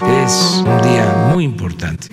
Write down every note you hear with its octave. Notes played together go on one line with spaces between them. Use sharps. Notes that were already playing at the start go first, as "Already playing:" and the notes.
Already playing: F#3 D4 F#4 A#4
F3
F#3
F3 F#3 G#3 A#3 D#4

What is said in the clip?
Es un día muy importante.